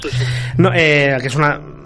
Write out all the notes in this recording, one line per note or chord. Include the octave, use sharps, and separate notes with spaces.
B2
B2